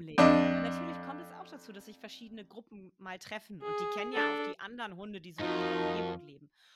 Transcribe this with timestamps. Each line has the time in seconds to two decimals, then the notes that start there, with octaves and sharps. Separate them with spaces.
0.18 F2 D4 D#5
3.62 G#4
4.14 D4 A4
5.39 F2 G#2 D#4 F4 F#4 A#4 A5